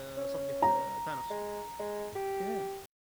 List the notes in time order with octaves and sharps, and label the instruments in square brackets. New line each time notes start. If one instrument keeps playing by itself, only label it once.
[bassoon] C#4
[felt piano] A#5
[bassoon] G#3
G#3
G4